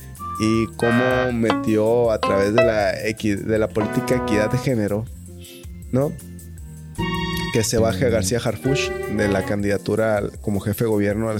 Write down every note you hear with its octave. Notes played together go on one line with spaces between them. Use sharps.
D6
A#2 D#5 G6
C#4
C4
E5
B2 A3 B3 B4
A1 E3 F#3 A#5 C#6
F#2
F#4 G4 D5
B2 C#4